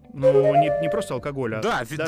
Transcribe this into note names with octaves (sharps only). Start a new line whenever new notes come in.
C5
G#4
D#5
F5
D5